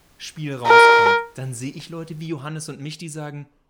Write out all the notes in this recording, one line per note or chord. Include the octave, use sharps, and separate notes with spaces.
A#4